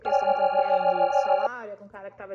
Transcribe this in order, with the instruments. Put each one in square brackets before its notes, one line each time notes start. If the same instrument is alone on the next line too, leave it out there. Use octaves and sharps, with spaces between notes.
[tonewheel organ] C#5 D5 G5 G#5 F6